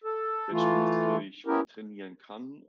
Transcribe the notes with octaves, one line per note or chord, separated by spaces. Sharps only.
A4
E3 A3 F4
B3 C#4 E4 G4 A#4